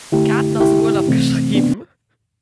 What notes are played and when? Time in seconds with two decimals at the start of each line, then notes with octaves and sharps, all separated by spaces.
0.12 D3 A3 E4 G4
0.60 E4 G4
1.08 C3 E3 A3 C4
1.55 B3 D4